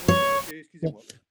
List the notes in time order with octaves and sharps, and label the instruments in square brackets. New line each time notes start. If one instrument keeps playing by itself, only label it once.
[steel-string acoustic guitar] C#5